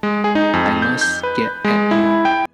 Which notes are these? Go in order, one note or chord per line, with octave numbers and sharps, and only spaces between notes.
G#3
G#4
D#4
F2
G6
G6
B4
G#3
E4
G5